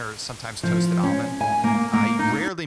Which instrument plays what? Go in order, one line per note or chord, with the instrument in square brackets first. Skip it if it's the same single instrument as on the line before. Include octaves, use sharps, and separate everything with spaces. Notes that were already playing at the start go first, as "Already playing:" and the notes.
[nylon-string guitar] F3
C#4
G#5
A#3
A#3
D#4